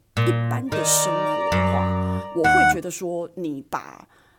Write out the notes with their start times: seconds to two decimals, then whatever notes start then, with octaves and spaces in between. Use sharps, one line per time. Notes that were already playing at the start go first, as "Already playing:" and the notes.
0.17 A#2
0.72 D#3 D5 A#5
1.52 F#2
2.44 D#2 F#5